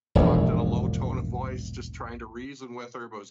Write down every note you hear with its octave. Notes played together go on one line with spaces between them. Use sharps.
E1 A#1 G#2